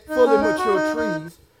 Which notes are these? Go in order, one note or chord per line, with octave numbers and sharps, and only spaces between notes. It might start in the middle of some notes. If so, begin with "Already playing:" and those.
D#4
C#4
D#4
F#4
D#4
D#4